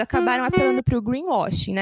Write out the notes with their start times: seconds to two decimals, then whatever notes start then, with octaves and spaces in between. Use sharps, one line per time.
0.13 F4
0.53 F#4